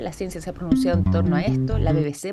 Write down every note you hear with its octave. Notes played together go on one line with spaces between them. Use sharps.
C4
F#2
F#2
F3
C3
F#1
D3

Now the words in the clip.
la ciencia se ha pronunciado en torno a esto. La BBC,